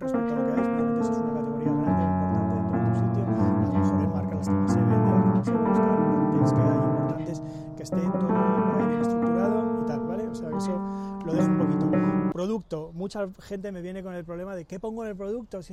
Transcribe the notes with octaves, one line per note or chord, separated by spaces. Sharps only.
C4
A#3
C4
A#3
A#3
A3
D3
F#2
A2
A#2
A2
G2
G2
F#2
G2
G2
G2
A#2
A3
G3
F#3
A#3
A3
G3
A3
D#3
D3
D#3
D3
C3
C3
D3
D3
D#3
F#3
G3
F#3
A3
G3
A3
A3
A#3
A#3
A#3
A3
G3
D#3
F#3
D3
D#3
F#3
G3